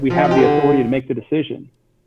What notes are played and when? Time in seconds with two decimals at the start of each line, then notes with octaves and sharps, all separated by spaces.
0.10 F3
0.17 D#4
0.24 F3
0.31 G4
0.38 D3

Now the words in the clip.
we have the authority to make the decision.